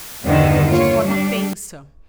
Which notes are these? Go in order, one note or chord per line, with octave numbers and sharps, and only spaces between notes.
E2 G2 D3 D#3
A#3 F4 C#5
G3 D4